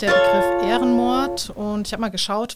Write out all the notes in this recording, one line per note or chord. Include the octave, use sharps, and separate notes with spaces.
F4 A4 C5 C#5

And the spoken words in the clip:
der Begriff Ehrenmord. Und ich habe mal geschaut,